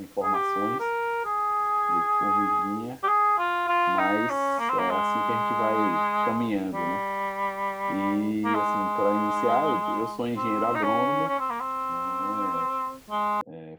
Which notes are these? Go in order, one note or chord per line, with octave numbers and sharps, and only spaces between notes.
G#4
G4
A#4
G#4
G4
G#4
F4
F4
D#4
C#4
A#3
C4
A#3
G#3
G3
A#3
G#3
C4
D#4
C#4
C#4
C4
A#3
C4
G#3